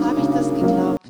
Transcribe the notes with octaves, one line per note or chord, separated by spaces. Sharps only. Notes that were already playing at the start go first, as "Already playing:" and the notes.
Already playing: C#3 F#3 A#3 D4 D#4
C#3
F#3 A#3